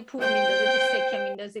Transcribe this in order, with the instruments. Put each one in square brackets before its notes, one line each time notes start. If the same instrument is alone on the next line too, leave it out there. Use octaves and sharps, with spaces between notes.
[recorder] C5 [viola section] G5 [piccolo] G6